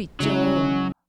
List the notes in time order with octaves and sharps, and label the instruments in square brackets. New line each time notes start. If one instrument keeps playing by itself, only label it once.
[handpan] C#3 G#3 E4 [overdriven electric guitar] F#3 [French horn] C#4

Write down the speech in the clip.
있죠.